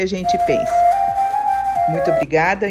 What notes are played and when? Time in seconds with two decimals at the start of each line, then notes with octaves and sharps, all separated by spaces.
0.24 F5
0.39 F5
0.47 E5
0.65 E5
0.70 F5
0.92 G5
1.15 G5
1.33 G#5
1.46 G5
1.65 G5
1.76 F5
1.95 C#5
2.06 E5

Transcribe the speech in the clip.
a gente pensa. Muito obrigada